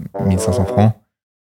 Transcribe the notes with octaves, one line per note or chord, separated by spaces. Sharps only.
G2
G2
A2
B2
G2
B2